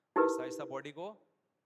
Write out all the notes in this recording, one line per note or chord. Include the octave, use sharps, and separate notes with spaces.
D#4 E4 G4 A#4 B4